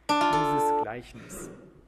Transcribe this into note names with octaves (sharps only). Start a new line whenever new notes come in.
D4
F4
A4